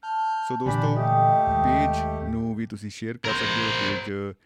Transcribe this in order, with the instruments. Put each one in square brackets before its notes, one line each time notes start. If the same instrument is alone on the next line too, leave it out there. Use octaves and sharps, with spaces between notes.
[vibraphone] A5 [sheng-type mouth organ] F6 G6
[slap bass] A#2 D3 E3 [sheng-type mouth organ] D4 G4 B5 [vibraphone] G#5
[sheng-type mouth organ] A3 G4 [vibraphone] D#5 G5 D#6
[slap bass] D#2 G#3
[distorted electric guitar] A#4 C5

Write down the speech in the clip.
ਸੋ ਦੋਸਤੋ ਪੇਜ ਨੂੰ ਵੀ ਤੁਸੀਂ ਸ਼ੇਅਰ ਕਰ ਸਕਦੇ ਹੋ। ਪੇਜ